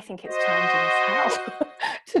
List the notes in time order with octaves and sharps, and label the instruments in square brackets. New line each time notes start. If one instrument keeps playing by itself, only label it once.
[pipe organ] F#4 C5 D#5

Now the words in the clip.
think it's challenging as hell to